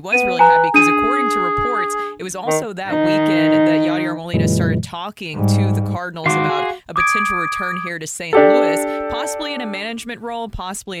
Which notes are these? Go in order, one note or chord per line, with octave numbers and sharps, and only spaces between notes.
B3 D#7
B4 G#5 A#5
D4 G#4 D#7
D#3
D#3 D#4
F#2 A#2 D3 E3 F#3 G#3
G#2 G3
D#3 G#3 F#4 F5 C6 D6
G#4
D6 D#6 G#6 D7
D4 G4 A4